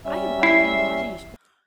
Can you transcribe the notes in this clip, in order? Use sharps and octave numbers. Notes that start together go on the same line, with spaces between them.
G3 C#4 E5
E4 C7